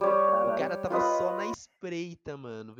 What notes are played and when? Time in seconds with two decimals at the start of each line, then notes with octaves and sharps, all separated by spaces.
0.01 G3 C#5
0.90 F4 B4 D#5